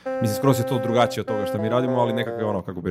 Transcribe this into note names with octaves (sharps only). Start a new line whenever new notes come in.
C4
C4
C4
E3
C3
A#2